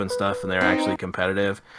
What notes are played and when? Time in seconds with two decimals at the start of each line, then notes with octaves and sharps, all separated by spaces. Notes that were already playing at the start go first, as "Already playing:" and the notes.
0.10 B4
0.61 C4 D#4